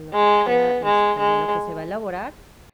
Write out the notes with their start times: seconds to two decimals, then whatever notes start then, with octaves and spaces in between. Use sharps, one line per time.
0.13 G#3
0.48 B3
0.84 G#3
1.19 G#3